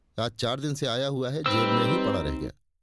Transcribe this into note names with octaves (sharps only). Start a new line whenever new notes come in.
G3 C4 D#4 B4 E6